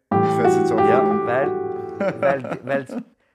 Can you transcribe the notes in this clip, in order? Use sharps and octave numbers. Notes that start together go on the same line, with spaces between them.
A2 E3 G4
F#4
G4
G4
F#4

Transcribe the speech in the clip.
Ich weiß jetzt auch Ja, warum. weil, weil, weil,